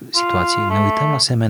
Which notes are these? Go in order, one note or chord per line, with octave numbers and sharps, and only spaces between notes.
F4
A3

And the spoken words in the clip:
situații ne uităm la semene